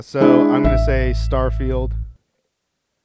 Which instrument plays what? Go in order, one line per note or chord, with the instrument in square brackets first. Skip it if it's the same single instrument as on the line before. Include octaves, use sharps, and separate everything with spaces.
[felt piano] G#3 D4 E4
[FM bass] A1 [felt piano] E5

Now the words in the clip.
So I'm gonna say Starfield.